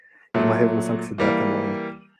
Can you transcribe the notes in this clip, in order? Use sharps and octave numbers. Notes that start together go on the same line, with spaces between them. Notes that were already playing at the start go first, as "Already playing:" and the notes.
A#2 F#3 A3
E3 G3 A#3